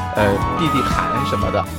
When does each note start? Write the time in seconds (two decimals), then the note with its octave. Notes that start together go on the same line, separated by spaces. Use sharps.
0.18 E1 E2 B2 A#5
0.37 C#6
0.57 D#6
0.76 E6
0.95 D#6
1.15 C#6
1.34 C#6
1.44 C#6